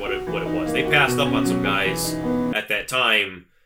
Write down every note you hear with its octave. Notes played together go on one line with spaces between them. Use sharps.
F#4
E3
D#4
A#3
F#4
B2
C#4
F#3
G#4
E3
D#4
B3